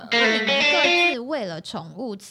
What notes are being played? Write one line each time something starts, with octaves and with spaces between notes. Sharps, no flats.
A#3
A3
C#4
D4
F4